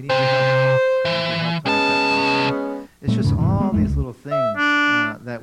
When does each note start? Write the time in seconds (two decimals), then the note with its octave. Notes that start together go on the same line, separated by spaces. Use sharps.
0.10 C3 C5
1.05 E3
1.66 C2 G#3 B3 C#4 A5
3.08 A#2 G3 A3 C4
3.25 E2 G#2 C#3
3.38 E1 G#2 C3 E3
3.60 G3 G#3 B3
3.72 A1 F2 G#3 A3
3.89 C#2
4.31 E5
4.57 D4